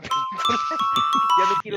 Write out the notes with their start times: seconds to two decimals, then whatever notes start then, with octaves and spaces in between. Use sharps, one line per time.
0.10 C6 E6
0.38 E6
0.45 D6
0.79 C#6
0.96 D6
1.13 C#6
1.30 B5